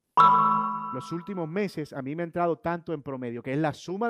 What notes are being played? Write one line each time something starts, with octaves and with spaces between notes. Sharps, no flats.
B5 C#6 E6